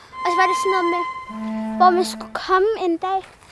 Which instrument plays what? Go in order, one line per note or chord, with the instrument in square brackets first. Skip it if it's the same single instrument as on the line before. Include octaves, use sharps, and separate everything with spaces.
[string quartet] C6
A3